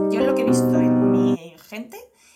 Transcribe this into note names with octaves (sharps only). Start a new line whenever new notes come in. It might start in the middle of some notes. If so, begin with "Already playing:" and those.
Already playing: G3 D#4
C4
B2
D#4
G3